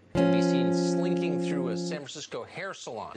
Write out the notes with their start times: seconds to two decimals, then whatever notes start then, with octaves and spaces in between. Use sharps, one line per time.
0.15 F3 C#4